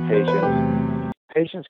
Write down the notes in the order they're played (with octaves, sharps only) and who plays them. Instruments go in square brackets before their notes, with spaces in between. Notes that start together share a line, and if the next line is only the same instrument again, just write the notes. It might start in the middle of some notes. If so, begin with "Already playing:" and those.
Already playing: [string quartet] E3 B3 F#4
[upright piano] C5
B4
[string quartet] E2 C3 F#3 A3 [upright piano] G4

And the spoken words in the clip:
patients. Patients